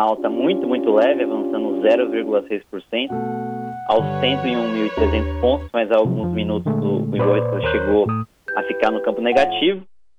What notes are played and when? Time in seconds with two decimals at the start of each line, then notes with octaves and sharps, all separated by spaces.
0.17 C#4 D4 F4 G4
3.10 B2 A3 F#5
3.98 G2 D3 B4 C#5
4.42 F3
4.97 D#2 G4 A#5
6.05 C3 F3 F#3
6.22 F2 F3
6.65 A#2 D3 G#3 A3
7.18 A#2 B4 C5 D5
7.63 D#2 A#4 C5 C#5 F#6 G6
8.06 A2 A3 D#6
8.48 E4 G4 B4 G6
9.32 A2 F3 F#5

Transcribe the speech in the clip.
alta muito, muito leve, avançando 0,6% aos 101.300 pontos, mas há alguns minutos o, Ibovespa chegou a ficar no campo negativo.